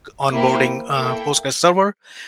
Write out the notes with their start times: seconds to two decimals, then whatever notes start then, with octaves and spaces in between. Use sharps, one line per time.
0.32 A#3 E4 G4 C5 E5
0.97 A#3 E4 A4 E5 G5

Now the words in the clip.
onboarding uh, Postgres server,